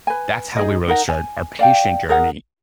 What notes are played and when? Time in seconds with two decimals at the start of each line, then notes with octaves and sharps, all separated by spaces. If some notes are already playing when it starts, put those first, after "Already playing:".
0.07 B4 G#5
0.56 D#4 G#4 D#5
0.88 D#4 A#4 F#5
1.09 G#5
1.59 D5 F5 G5
2.09 G#4 A#4 D#5 F#5